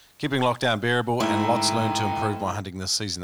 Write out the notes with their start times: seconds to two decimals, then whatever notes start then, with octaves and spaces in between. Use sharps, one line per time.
1.20 G#2 A3 E4 G5 A#5